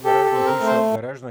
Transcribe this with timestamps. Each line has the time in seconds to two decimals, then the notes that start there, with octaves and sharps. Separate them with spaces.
0.04 G4 A4
0.25 A4
0.32 C4
0.46 A#4
0.59 A3
0.66 C5